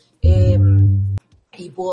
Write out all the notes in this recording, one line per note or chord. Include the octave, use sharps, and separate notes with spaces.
E2
G2
G2